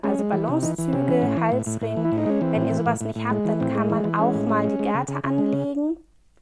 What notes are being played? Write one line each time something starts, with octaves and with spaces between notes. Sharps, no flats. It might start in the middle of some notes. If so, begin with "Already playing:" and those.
G#3 C#4
G#3
E3
C3
E3 D#4
E3
C3 C#4
E3
A2
E3
A2
A2
A2
E3
E4
A2
D#4
G#3 C#4
E3 C4
A2
E3
A2
A2
A2
G#3
E3
A2 C4
G#3
E3
E3
G#3 C#4
A2
G#3
G#3
G#3
C#3
C#3
C#3
G#3
C#3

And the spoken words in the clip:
Also Balancezüge, Halsring. Wenn ihr sowas nicht habt, dann kann man auch mal die Gerte anlegen.